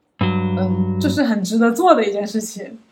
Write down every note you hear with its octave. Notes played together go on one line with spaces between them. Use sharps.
G2 F#3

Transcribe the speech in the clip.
嗯，这是很值得做的一件事情。